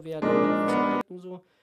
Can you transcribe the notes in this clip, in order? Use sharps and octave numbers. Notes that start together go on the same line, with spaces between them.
A#2 F3 G#3 D4 D#4 A#4
D4
B3